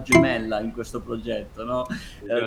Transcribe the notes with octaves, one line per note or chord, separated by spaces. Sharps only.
E4 C6